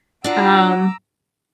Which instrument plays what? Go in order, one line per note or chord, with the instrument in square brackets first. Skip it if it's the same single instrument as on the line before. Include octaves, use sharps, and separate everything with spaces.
[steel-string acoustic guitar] D4 F4 F#4 [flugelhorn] F#5 [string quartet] A#5 D6 E6